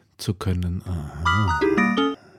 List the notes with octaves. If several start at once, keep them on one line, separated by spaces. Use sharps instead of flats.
B5 D6 D#6 F6 B6 F#7
A#5 D#6 F#6
D#4 E4 G4 G#4
G3 A#3 D#6 A6 A#6 D7
C#4 A4 D#6 G7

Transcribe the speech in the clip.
zu können.